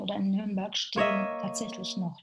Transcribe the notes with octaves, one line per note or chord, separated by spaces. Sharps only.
A#3 C#5 D#5 E5